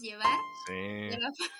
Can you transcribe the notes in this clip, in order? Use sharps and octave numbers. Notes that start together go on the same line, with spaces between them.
C6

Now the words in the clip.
llevar. Sí.